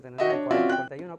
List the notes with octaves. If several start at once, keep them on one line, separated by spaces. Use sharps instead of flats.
F#4 D#5 E5
D4 C#5
C4 C#4 F4 F#4 D5 E5
G5 F#6